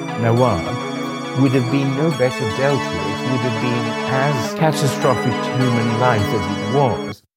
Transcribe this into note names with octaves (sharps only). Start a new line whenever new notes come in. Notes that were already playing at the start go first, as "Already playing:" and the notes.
Already playing: C#3 E3 D6
B3
C#3
E3 C#6
C#3
B3
C#3
E3
C#3
B3
C#3
C#6
E3 D6
C#3
B3
C#3
A3 C#6
A3 A5
D3
B5
D3
A3 B5
A3
D3
D3
A3
A3
D3
D3
A3
A3
D3
D3
G#3
D3
B3
D3
G#3 B5
D3
B3
D3
G#3 C#6
D3
B3
D3
G#3 C#6
D3
B3
D3
G#3
D3